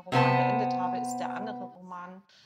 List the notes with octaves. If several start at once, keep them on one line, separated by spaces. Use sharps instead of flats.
C3 B3 C5 A5